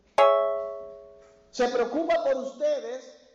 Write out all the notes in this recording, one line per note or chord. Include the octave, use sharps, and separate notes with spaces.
G#4 C#5 E5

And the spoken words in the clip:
se preocupa por ustedes,